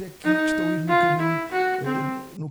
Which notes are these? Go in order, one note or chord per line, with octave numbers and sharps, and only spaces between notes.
D#4
F4
E4
F#4
C4